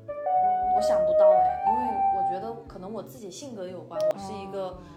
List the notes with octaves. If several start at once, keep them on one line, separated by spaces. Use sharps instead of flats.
D5
F#5
F#5
D#5
D#5
F#5
G5
A5
G5
D#5